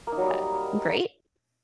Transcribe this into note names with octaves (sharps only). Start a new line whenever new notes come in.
A#3
D#4
F#3
G3
D#4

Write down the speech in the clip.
uh, great.